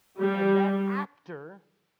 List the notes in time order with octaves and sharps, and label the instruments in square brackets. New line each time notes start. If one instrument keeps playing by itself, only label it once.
[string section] G3